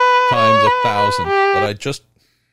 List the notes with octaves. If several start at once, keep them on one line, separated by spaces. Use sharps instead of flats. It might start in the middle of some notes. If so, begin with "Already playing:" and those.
Already playing: B4
C#5
B4
B4
G4